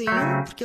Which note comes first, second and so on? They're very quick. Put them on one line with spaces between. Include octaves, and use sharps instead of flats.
A3 F#3 C4 C#3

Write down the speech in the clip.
em 1, um, porque